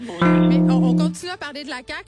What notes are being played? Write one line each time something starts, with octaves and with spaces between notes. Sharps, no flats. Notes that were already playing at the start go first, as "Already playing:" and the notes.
F3 D#4